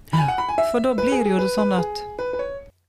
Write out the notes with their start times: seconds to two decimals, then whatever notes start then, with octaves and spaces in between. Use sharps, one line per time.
0.13 B5
0.18 G#5
0.28 F#5
0.38 B5
0.48 G#5
0.58 E5
0.98 B4
1.12 G#4
1.26 G#4
1.39 B4
1.58 B4
1.78 G#4
2.19 B4
2.33 B4
2.39 C#5